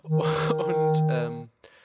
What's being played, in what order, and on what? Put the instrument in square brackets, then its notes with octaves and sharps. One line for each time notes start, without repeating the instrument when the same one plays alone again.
[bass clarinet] D#3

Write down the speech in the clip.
Und ähm,